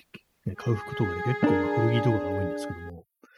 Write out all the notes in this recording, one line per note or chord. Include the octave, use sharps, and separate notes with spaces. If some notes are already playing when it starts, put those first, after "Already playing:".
G#4
D4 A#4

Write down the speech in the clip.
買う服とかで結構まあ古着とかが多いんですけども、